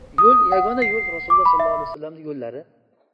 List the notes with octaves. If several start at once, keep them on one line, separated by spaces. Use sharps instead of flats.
D#6
F#5
C7
D6
B5
E5